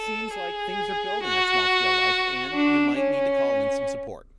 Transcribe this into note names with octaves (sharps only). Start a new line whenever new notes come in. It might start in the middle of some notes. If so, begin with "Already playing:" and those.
Already playing: A4
G#4
F#4
D4
C#4